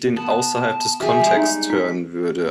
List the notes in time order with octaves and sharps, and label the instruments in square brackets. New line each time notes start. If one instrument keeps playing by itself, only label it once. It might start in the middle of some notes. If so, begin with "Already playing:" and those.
[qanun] B3 [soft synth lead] A5
[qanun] G4 G#4 [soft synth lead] E5
[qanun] G3 G#3
[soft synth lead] D#4
B6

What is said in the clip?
den außerhalb des Kontexts hören würde.